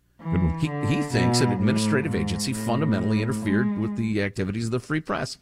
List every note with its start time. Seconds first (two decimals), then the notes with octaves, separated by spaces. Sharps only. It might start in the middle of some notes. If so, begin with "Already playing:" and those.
0.21 E3
0.68 D3
1.14 B2
1.60 A2
2.06 G#2
2.52 A2
3.45 G#3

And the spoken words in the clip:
Good one. He, he thinks an administrative agency fundamentally interfered with the activities of the free press.